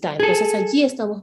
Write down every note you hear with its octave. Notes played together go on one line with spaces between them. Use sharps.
G#4 A4